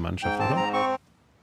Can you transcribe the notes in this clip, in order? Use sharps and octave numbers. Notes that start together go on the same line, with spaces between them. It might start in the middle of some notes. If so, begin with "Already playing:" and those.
G#2 G5
C4 A5
G#2 A#5
C4 C#6